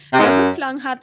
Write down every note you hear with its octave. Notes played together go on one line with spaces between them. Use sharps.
C3
G#2
F#2